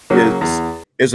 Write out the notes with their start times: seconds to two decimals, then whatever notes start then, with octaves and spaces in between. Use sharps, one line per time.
0.10 C#3 F#3 A#3
0.41 E2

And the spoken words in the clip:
is is